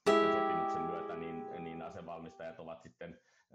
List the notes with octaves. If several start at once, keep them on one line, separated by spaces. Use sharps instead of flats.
G#3 E4 G4 E5